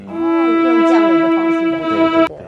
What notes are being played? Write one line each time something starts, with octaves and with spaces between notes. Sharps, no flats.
E4
E4